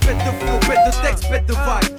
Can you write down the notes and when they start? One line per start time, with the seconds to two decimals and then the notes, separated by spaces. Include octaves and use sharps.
0.19 F3 F#5
0.40 C3
0.47 F#5
0.61 F3
0.75 F5